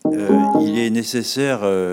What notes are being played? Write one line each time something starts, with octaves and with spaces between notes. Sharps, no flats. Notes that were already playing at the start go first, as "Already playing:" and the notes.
D#3
G#3 C#4
D#3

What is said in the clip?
il est nécessaire